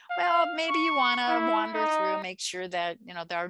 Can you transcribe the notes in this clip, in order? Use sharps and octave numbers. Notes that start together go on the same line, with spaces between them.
F5
C#6
E4
D#4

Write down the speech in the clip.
Well, maybe you want to wander through and make sure that you know there are